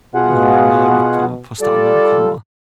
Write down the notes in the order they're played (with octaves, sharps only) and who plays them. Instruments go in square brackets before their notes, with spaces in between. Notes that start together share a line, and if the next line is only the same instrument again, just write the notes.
[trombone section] B2 [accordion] F4 G#4 F#5
[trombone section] G3 F4 A4 [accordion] D5